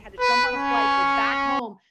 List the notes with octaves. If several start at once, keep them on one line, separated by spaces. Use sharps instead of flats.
B4
C#4